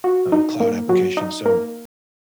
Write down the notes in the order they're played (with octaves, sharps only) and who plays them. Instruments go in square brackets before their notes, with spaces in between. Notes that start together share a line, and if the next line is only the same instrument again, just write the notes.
[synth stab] F#4
D#4
A#3
F#3
D#4
A#3